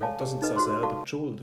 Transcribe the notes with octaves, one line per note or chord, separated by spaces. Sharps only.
A4 C#5 D5 F5 G#5 A5
G4 G#4
D#4 A4 B4 D#5
F#4 G#4 C5 C6 D6
F#4 A4 D5 F5 A5 C#6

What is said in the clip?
Da sind sie auch selber die schuld.